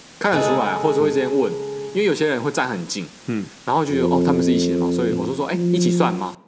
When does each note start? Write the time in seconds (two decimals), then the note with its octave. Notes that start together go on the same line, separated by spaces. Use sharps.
0.33 C#3 G#3 G#4 A4
3.90 F2
5.52 F3